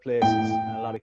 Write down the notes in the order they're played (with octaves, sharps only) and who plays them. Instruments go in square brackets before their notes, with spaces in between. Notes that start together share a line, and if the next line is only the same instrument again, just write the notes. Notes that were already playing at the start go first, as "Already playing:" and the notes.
[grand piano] A2 G5